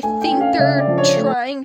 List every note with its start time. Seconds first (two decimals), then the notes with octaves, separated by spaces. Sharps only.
0.03 A3 G#5
0.22 G5
0.31 C#4
0.41 F5
0.59 C#3 E5
0.78 D5
0.87 F3
0.98 C#5
1.17 A3